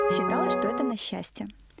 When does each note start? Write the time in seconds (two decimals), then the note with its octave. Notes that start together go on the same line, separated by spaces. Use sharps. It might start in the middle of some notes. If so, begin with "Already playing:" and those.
Already playing: G#4 C#5
0.10 F#3
0.28 B3
0.46 C#5
0.65 B3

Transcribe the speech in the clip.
Считалось, что это на счастье.